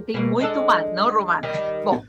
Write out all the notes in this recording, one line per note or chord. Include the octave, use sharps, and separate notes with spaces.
B2 A#3
G#3 D4 A4
D#3 G3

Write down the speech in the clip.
tem muito mais, não, Romana? Bom,